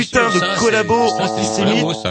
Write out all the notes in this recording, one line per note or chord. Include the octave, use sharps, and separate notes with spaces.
F#2 D#5
A2 F#5